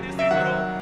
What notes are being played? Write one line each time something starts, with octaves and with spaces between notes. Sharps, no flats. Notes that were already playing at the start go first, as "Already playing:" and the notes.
Already playing: D#2 C#3 F#3
E5
D#3 F#3 F#5